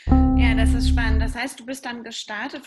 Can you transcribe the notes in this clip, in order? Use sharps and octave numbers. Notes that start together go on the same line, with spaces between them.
D1 C#2 C4